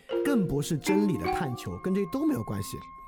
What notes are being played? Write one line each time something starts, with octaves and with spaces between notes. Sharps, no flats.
F4 A#4 C5
A#4
D#4 G4 A5
F#4 F#5 G5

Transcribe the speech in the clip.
更不是真理的探求，跟这都没有关系，